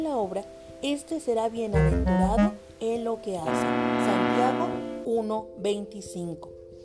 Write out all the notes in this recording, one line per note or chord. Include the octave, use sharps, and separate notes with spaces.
C2 D#3
F2
F#3
G1
G#3
B2 A#3 D4 E4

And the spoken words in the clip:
la obra, éste será bienaventurado en lo que hace. Santiago 1:25.